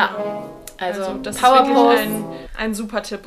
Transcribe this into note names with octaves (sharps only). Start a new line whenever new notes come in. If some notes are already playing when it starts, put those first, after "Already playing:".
D#2 C#3 E3 G#3
E2 C3 D#3 C4
C#4
E2 C3 E3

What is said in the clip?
ja. Also, also das Power ist wirklich ein, ein super Tipp.